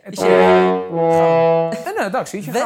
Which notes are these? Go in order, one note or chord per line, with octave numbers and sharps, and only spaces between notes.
F#2
E3